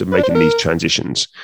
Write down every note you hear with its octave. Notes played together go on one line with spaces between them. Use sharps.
B4
D4
C5
D4
A#4